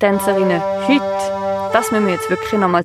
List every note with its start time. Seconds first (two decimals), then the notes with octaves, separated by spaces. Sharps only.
0.10 G3
1.70 A4